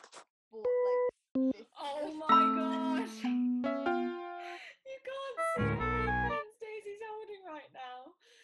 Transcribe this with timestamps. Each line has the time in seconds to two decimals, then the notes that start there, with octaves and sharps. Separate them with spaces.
0.65 B4
1.35 C4
2.29 A3 C4 B5 E6
3.24 B3
3.64 C#4 E5
3.86 F4 G5 F6
5.38 E5
5.58 D2 A2 G#3 C#4
5.80 B1 A4
6.07 G#5
6.30 D5